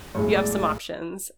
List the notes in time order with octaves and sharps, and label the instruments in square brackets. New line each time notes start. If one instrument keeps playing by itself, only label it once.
[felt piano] B1 A2 G#3 [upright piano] C#5
[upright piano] D5
D5